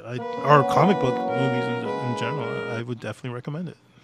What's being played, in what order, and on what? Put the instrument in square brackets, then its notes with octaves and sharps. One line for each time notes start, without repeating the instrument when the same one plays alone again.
[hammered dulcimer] A#3 [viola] B4
[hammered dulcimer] C#4
B3
[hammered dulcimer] A#3 [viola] B4
[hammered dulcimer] E3
F#3
[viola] A#4
[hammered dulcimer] G#3 [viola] B4
[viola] A#4